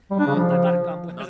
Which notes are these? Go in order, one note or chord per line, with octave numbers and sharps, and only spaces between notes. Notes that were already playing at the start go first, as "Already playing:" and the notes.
G3
D4
C#3
F3